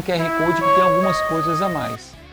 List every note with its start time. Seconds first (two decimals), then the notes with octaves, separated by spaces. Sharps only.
0.20 E4
0.61 C#5
1.03 D#5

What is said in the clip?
QR Code que tem algumas coisas a mais.